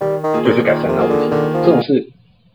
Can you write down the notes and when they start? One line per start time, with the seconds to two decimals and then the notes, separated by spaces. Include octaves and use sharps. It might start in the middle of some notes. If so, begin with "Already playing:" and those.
0.01 D#3 G3
0.24 D#3
0.33 A#3 F4 G#4
0.45 A#2
0.67 A#2 D#3
0.88 C3
0.99 A#3 F4 G#4
1.10 D3
1.31 D3 D#3
1.54 F3
1.64 A#3 F4 G#4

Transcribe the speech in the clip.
就去改善他问题。这种事，